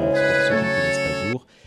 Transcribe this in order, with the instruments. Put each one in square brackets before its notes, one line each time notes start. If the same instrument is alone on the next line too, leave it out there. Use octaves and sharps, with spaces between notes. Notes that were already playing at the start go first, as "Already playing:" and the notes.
Already playing: [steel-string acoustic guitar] D2 C#3 G#3 C#4 E4
[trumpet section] G#4 B4
[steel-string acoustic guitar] C#3 F#3 A3 C#4 [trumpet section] A4 C#5